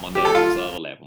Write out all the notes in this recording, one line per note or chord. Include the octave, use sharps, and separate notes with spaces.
G4
A4
F4